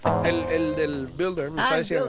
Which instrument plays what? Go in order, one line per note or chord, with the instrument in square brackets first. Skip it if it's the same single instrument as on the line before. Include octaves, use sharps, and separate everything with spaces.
[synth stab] E2 G#2 [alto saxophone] C5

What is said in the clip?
el, el del builder, me Ah, está diciendo.